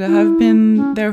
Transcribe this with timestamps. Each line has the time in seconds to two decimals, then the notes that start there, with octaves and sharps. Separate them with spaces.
0.07 E4
0.76 C#4